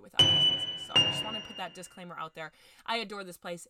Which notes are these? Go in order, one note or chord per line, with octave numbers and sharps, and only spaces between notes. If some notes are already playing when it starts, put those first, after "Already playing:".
F#7
F7